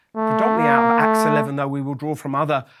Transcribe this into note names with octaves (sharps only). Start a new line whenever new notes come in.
A3
A#3
A3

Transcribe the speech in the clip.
predominantly out of Acts 11, though we will draw from other